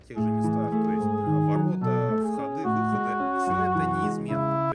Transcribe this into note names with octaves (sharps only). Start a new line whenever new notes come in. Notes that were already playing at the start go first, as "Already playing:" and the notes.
A2 G#4
E3
A3
G#2
D#3
F#3
B2 A4
A3
G#4
C#4
A2 F#4
G#3
C#4
F#2
E3
G#3
C#3 E4